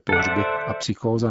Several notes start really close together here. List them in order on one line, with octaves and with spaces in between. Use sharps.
A4 F#5 D5 E5 C5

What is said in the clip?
pohřby a psychóza